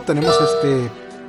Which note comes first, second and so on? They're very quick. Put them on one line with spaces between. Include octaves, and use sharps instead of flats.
A#4 F#5 E5 D5